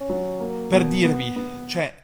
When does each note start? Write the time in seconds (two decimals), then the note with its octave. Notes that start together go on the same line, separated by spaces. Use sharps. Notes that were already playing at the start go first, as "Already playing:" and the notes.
Already playing: C#4
0.09 F#3
0.40 A#3
0.72 B2
1.05 B3
1.36 B3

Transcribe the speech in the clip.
Per dirvi, cioè,